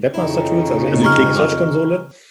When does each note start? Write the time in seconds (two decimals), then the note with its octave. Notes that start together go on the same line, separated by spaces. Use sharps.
0.14 F2 C#3 D#4 E4
1.03 G#3 G4 G#4 A#5 C#6 F6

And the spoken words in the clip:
Webmaster Tools, also in, also in der Search-Konsole.